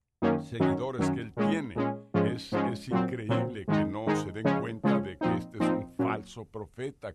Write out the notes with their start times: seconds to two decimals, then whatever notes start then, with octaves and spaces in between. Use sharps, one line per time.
0.22 F#2 D#3 A#3 C#4
0.60 F#2 D#3 F#3 C#4
0.98 F#2 D#3 F#3 C#4
1.37 A#2 G#3 C#4
1.76 A#2 G#3 C#4
2.14 G#2 F3 G#3 C#4
2.52 G#2 F3 G#3 C#4
2.91 A#2 F#3 C4
3.29 A#2 F#3 C4
3.68 G#2 D#3 G#3 D#4
4.06 G#2 D#3 G#3 D#4
4.45 C#3 F3 G#3 C#4
4.84 C#3 F3 G#3 C#4
5.21 A#2 F3 C4 D#4
5.60 A#2 F3 C4 D#4
5.99 A#2 F#3 C#4